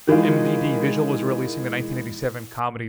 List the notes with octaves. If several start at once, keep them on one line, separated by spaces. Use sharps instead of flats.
D#3 E3 G#3 F4